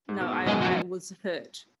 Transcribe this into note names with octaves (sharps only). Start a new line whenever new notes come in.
G#2
B2
G#2
F#2 B2 G#3
F#3